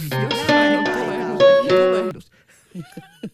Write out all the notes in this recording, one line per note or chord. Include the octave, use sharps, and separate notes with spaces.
C3
A#4
D4
D2
C#5
F#3